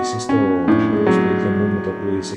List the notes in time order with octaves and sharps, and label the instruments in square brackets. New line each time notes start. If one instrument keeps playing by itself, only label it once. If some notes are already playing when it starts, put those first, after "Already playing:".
Already playing: [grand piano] B3 D#4 [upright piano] F#4
[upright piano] C#4
[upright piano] A2 [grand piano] D4
[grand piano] G#3
[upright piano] F#3
[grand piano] G#3